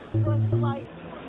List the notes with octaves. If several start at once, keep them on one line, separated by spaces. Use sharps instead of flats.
A2
A2
A#2